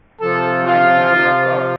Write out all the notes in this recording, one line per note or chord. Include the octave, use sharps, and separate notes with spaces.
C3 F3 A4
F4
C3 F3